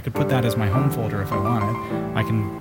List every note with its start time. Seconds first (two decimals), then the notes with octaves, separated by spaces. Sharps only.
0.15 G2 G3 A4
0.29 C5
0.45 D5
0.72 E2 D3 G3 D6
1.32 A2 G3 C6
1.45 D6
1.61 C6
1.75 C6
1.90 A2 E3 G3
2.19 C6